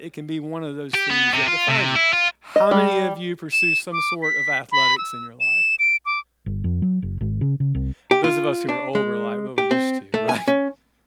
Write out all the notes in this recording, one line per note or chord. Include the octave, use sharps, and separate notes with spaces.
G4
B3
C3
F4
C3
E4
F4
D#5
G3
E7
D6
B6
B5
E6
E7
D7
D6
G1
F2
F#3
F#1
G#1
C#3
C#3
C2
G4
F4
D4
G#3
G4
C4
A3
G#5
C#4